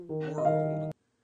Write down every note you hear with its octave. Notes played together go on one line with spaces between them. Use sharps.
D#3
D#5
D#3 F5